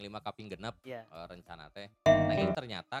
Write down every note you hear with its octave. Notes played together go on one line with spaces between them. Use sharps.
G1 D#3 A#3 E5
F#2 G3